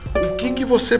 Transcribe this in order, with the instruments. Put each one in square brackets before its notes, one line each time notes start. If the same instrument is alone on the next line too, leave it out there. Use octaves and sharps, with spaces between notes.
[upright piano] F#3 [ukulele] D5
[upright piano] C4